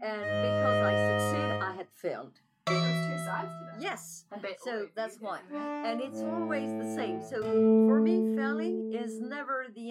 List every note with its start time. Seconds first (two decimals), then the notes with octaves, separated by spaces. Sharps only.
0.22 G#2 D#5
2.67 E3 F#4 E5
5.50 D4
6.05 A2
7.42 A3 A4